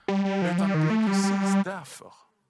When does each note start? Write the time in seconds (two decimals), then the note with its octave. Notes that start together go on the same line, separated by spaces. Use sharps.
0.08 G3
0.25 G3
0.42 F3
0.58 G3
0.74 D#3
0.90 A3
1.07 G3
1.23 G3